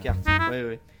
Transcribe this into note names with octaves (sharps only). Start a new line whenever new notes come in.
F#2
F#2 D#4
E4